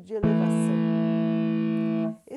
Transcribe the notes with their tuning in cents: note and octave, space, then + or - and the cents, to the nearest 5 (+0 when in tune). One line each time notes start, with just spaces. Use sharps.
E3 +0 A3 +0